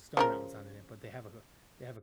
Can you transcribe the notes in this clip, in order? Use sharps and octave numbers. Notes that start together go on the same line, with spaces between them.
C#3 F3 A#4